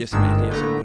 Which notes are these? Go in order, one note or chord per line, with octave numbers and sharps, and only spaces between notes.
G1 G#2 D#3 G#3 D4 E6
A#2 D3 A3 B3 A#5